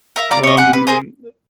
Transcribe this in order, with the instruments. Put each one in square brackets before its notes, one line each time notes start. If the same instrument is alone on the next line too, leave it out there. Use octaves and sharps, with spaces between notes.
[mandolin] A#4 E5 F5
D5 F5 A#5 D6
C#5 D#5
F#5 G#5 D6 F#6
B4
G#4 A#4 C5 G#5